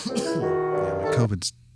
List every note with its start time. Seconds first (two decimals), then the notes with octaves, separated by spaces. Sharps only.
0.09 C#2 C4
0.25 E4
0.40 D#3 F#4
0.72 G2
1.02 D#3 A4